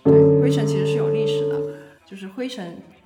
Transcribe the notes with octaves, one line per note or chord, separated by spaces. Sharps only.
F#2 D3